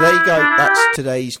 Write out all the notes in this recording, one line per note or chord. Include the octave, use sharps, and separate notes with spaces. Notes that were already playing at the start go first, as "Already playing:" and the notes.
Already playing: E4
D4
E4
G4
A#4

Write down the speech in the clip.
there you go. That's today's